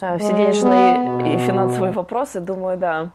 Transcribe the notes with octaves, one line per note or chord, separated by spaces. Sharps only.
G#3
B3
B2